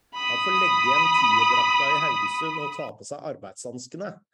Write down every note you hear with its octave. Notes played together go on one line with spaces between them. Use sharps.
B5 D#6